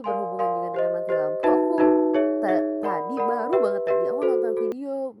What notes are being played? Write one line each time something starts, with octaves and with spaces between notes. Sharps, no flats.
A#4 D5 F5 G#5 C6
A#4 D5 F5 G#5 C6
G4 C5 D#5
G4 C5 D#5
D#4 F#4 B4 E5 A5
D#4 F#4 B4 E5 A5
D#4 G#4 C#5 E5
D#4 G#4 C#5 E5
A#4 D5 F#5 B5
A#4 D5 F#5 B5
G4 B4 E5
G4 B4 E5
F#4 A4 C5
F#4 A4